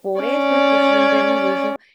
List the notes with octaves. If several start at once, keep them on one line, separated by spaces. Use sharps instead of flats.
C#4 D5